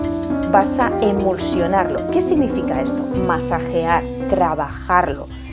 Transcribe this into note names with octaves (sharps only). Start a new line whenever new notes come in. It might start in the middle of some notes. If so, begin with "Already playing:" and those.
Already playing: D4 E4
C#4 D#4
C4 D4
D#4 F4
F4 G4
G#4 A#4
E4 F#4
D4 E4
C#4 D#4
D#4 F4
D#4 F4
E4 F#4
C4
C4
B3 C#4
C4 D4
B3 C#4
C4 D4
C4
B3
C4